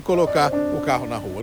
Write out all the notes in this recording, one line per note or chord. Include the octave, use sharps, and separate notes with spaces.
D#5
D5
C5
D4 D5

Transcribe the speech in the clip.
colocar o carro na rua.